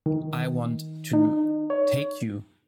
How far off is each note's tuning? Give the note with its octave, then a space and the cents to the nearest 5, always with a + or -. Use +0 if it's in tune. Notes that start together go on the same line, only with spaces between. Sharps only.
D#3 +15
D#4 -30
C#5 +20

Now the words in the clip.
I want to take you